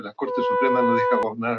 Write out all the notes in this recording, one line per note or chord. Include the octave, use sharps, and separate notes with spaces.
B4